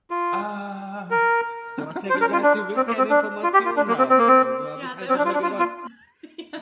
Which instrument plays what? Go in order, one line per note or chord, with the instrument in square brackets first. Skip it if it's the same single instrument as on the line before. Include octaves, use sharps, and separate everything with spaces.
[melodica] F4
A#4
C5
A#4
F4
D4
C4
A#3
C4
D4
F4
G4
F4
D4
A#3
C4
C4
A#3
C4
C4
D4
F4
D4
F4
F4